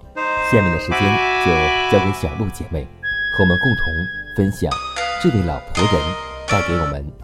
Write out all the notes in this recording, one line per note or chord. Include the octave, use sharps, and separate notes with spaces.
D#4 C5
F#4 E5 G#5 B5 D6
G#6
D#6
B4 F5
A#4 D#5 C6
C#4 D5 E6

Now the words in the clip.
下面的时间就交给小鹿姐妹，和我们共同分享这位老仆人带给我们